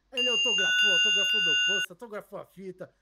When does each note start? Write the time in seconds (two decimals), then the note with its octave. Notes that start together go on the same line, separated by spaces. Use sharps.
0.17 F7
0.58 F#6
0.79 F7
1.30 F7